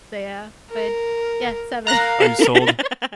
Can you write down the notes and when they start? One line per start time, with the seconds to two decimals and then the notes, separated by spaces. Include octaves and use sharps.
0.71 A#4
1.87 A#4 F5 A#5 F#6 A#6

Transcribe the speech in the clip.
yeah, but yeah, seven. Are you sold?